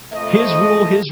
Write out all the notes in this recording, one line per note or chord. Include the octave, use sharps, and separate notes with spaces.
F2 A3 D#5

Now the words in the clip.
His rule, His